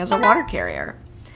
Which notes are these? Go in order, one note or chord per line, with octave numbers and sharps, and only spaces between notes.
A4
B4